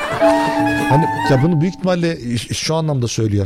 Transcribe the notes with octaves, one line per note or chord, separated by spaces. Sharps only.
D4 E5
D4
C#4 A5
C#4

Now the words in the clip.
Hani ya bunu büyük ihtimalle şu anlamda söylüyor.